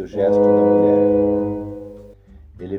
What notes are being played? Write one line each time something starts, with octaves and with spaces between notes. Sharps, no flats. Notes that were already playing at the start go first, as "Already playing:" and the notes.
G#2 B4